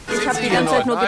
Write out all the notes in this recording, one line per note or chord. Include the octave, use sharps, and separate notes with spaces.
G#3 A3 B3 D4 G#4
D#3 A4 F#5
E3 G3 A#3 D4 D#4
G5